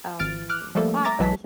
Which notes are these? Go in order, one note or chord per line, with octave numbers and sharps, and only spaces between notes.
G#1 F6 A6 D7
D6 F6 F#6
F3 G3 A3 A#3 A4
E5 A#5 D6 A6 A#6
B1 E3 F#3 G#3 A5 B6